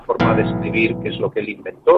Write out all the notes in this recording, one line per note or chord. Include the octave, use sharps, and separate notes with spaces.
B1 A2 E3 B3 F5